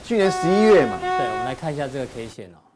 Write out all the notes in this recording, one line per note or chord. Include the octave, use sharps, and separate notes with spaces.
F#4
F#4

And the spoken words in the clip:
去年十一月嘛，对，我们来看一下这个 K 线哦，